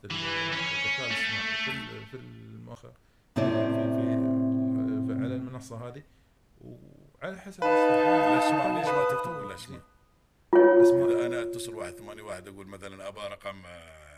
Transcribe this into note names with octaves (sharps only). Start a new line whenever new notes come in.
E3
C#4
A3
A2 C3 C4 C#4 E4 D5
D#4 B4 F5 A5
B4 D#6
F4 C#5